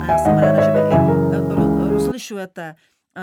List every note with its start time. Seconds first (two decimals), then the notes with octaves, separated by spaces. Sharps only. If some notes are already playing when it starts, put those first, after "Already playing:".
Already playing: D#2
0.09 E5 G#5
0.25 G#2 D#3 D#5 F#5
0.42 C#5 E5
0.58 C#5 E5
0.74 B4 D#5
0.91 F#2 C#3 E3 E5 G#5
1.08 A#4
1.57 C#2 C#3 E3
1.90 G#4